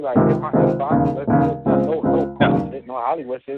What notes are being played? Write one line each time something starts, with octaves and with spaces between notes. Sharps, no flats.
C#2 C3 D#3 G#3 C4
C#2 C3 D#3 G#3 C4
E1 D#2 C#3
E1 D#2 C#3
C#2 C#3 G#3 C4
C#2 C#3 G#3 C4
E1 D#2 C#3 F#3 C#4